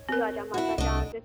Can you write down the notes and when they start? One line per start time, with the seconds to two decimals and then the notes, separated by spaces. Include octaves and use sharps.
0.09 C4 A#4
0.54 E4 F#4
0.78 C2 D4 D#5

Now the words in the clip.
y vaya más allá de